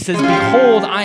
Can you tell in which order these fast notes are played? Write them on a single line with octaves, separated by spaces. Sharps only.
G#3 C#4 F4 G4 F3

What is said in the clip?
says, Behold, I